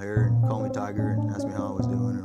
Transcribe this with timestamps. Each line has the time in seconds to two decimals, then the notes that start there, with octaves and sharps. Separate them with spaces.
0.16 A#2 B3
0.43 C4
0.52 B3
0.60 C4
0.70 C4
0.98 A2 C#4
1.17 D4
1.39 C#4
1.59 C4
1.79 A#2 B3